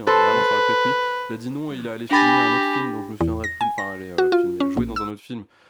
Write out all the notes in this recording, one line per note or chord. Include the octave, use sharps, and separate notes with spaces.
A4 B4 C5
D4 G4 G5 G#5 B5 A6 A#6
E2
A#6
G#5
A#6
F#4
F4
C#4
A#1
E6